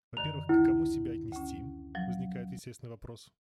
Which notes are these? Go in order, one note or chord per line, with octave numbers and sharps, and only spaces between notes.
F#2 D3 D#3 F7
D2 E4
D2 C#4
F3 F#3